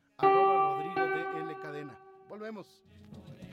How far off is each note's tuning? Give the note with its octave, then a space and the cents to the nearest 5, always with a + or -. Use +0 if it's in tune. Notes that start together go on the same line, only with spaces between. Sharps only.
G4 -10
G4 -40